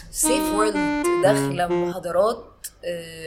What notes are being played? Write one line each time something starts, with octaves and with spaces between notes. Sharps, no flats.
D#4
D4
F4
C#3
F3